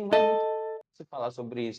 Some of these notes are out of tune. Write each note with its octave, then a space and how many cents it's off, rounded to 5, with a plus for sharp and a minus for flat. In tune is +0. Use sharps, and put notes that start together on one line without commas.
A4 +5 D#5 +0